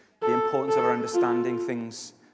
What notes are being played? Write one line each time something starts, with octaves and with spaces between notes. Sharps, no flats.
A4
A4
F4